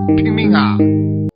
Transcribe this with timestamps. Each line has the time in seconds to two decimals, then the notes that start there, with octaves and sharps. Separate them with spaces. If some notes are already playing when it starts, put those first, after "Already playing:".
Already playing: G2 G4
0.09 D#3
0.44 G#2
0.79 D#3